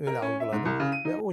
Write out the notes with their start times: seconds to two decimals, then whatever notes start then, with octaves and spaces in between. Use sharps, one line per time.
0.07 A#4
0.22 C#4
0.40 E5
0.52 G#2
0.65 C2
0.80 C#3
0.92 D#7
1.05 D#4